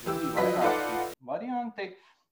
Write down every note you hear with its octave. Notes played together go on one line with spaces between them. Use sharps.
E3 G4 E6
F3 F#3 B4 D#5 B6
D#4 F4 A4 B4 D5 F#5